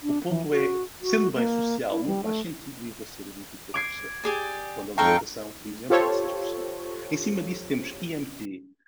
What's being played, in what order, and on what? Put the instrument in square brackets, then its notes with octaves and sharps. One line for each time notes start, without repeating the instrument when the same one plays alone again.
[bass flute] D4
E3
F#4
F#4
A#3
E4
G3
A3
[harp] D6 G#6 C7
[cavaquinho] G4 G#4 D5
[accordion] F2 G5 C#6 [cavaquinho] A4 F5 [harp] A#5
[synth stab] F4 G4 A4 C5 C#5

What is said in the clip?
O ponto é, sendo bem social, não faz sentido o IVA ser 23%, quando a alimentação, por exemplo, é 6%. Em cima disso temos IMT,